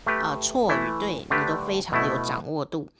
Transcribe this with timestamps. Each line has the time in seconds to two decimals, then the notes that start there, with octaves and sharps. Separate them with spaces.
0.07 A3 G4 B4
0.69 E3 A3 E4
1.30 D3 A3 D4 G4 B4
1.92 B2 A3 E4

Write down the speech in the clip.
呃错与对，你都非常的有掌握度。